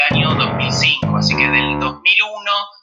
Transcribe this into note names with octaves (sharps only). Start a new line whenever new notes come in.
E1 D2
F1 E2 G#2
G#1
D2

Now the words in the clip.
año 2005, así que del 2001